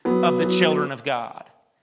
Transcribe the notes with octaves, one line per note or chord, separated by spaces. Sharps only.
F#3 B3
F#3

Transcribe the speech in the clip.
of the children of God.